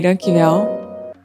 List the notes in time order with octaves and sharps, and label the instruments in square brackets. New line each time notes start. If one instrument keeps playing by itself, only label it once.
[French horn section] A#2 F#3 G3 C4 B4 D#5